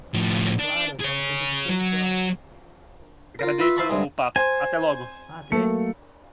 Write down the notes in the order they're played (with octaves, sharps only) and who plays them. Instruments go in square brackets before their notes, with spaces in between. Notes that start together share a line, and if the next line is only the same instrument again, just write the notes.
[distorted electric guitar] A2 F3
D4
G#4 C#5
F#3
[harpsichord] F4 A#4
F4 B4 E5
C5 E5 F5 A5 B5 C#6
G2 C3 G#3
[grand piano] C5 [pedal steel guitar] G#5
[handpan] F#3 A#3 [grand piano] A3 C#7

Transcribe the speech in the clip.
Mas é claro, estamos sempre à disposição. Agradeço o papo. Até logo. Até.